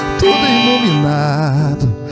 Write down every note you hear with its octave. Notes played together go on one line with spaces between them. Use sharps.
A3 G5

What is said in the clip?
tudo iluminado.